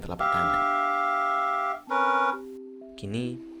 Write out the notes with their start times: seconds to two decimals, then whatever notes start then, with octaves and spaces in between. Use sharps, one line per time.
0.20 G4 E5 F5
1.90 C#4 A#4 B4